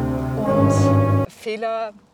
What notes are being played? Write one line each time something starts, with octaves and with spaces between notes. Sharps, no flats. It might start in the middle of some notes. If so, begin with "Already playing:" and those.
Already playing: D2 C3
G#1 G2 C#4